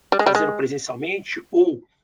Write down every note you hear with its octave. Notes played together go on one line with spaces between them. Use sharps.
G3
G#3
G3
G#3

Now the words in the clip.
fazendo presencialmente, ou